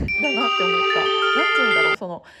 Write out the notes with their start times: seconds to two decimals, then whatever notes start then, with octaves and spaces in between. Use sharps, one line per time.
0.08 G4 D7
0.24 F7
0.41 D#6
0.57 A4 D#6
0.74 D#6
0.90 A6
1.06 G7
1.22 F6
1.39 C7
1.55 G4 F6
1.71 C7